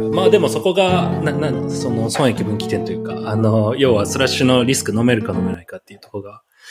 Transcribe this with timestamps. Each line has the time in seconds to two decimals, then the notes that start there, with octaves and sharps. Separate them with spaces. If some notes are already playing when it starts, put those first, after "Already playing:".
Already playing: A2 A3
0.13 A#4
0.88 F#2 C#3 F3 A3 A4
1.00 F4
1.12 F#4
1.34 C5
1.53 C5
1.62 C#5
1.71 C5
1.80 A#4
1.90 F#4
2.36 A#2 F#3 A3 A4
2.49 A#4
2.61 F#4
2.73 F4
3.11 F#4
3.22 D#4
3.35 F#4
3.84 F#2 D#3 A3 C#5
3.96 C#5
4.09 A#4
4.22 F#4
4.59 D#4
4.96 C#4
5.09 C4
5.21 A#3
5.33 C3 F#3 A3 A#3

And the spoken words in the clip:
まあでもそこが、な、な、その損益分岐点というか、あの、要はスラッシュのリスク飲めるか飲めないかっていうところが、